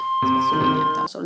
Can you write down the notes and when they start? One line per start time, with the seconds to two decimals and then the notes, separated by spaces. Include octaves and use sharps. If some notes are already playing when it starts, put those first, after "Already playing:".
Already playing: C6
0.22 C3
0.53 D#3
0.61 C3
0.68 D#3